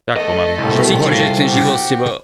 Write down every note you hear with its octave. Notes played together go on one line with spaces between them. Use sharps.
A3 A4 D#5
C2
F4 A4
F#4 G4